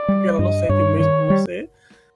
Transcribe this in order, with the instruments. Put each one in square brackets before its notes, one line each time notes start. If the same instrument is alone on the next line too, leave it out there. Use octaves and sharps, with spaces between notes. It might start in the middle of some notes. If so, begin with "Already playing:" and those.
Already playing: [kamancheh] D5
[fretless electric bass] G3
[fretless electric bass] G2 [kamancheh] D#5
[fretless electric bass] G2 [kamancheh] C#5
[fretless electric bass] D#3 [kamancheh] C#5
[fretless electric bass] G3